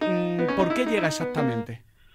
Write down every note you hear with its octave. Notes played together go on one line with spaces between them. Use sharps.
D#4
B3
C#4
D#4
E4
D#4
E4
D#4
B3
A#3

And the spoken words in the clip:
Mm, ¿Por qué llega exactamente?